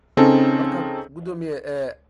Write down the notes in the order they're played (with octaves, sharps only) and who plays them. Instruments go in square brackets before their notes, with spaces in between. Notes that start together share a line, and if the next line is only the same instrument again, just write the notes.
[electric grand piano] C#3 C4 C#4 D#4 A4